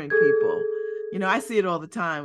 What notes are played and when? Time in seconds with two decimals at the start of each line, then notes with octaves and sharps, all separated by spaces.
0.10 G#4 A4 G#6